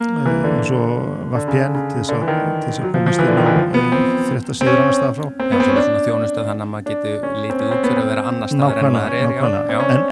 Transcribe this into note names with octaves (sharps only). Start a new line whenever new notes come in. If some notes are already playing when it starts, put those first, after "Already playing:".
Already playing: A#3
E3
D3
D3
C#3
C#3
D3
E3
D#3
F#3
F3
F3
E3
D3
D#3
E3
F3
B3
C4
C4
C#4
C4
B3
C4
C#4
D4
D4
C#4
C4
C#4
C4
B3
C4
C#4
C#4
D4
C4
C#4